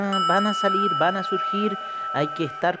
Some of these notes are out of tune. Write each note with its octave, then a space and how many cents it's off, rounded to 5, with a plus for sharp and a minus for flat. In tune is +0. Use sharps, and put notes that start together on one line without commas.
E6 +0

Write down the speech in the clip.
a, van a salir, van a surgir, hay que estar